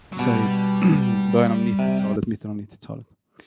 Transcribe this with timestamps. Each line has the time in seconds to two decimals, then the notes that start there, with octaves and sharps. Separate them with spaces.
0.12 F#3
0.19 B2 G3
1.79 C3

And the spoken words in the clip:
säg, början av 90-talet, mitten av 90-talet.